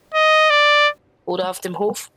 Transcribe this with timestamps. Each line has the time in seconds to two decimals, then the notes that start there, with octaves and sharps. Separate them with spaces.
0.14 D#5
0.50 D5